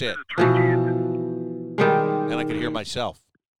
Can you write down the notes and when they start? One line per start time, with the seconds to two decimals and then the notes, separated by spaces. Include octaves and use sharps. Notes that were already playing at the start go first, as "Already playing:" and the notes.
0.38 B2 E3 F3
1.78 D#3 G3 G#3